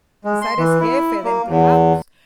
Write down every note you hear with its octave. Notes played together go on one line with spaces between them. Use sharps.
G#3
C6
E3
E4
A#3
E2